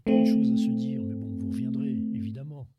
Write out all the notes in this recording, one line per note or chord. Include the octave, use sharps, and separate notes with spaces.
A3 C4